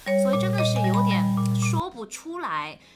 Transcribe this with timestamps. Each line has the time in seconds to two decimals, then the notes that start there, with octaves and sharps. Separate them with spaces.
0.06 G3 C#5
0.33 A#2
0.58 A#2 D#5
0.76 G#5
0.84 G3
0.94 B5
1.11 G3
1.37 A#2
1.63 A#2